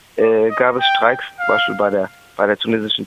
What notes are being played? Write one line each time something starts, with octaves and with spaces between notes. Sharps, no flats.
D5
D#5
G5
F5